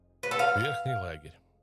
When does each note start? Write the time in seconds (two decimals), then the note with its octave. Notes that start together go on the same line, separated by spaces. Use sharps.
0.23 B4
0.31 A4
0.39 F5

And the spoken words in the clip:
Верхний лагерь.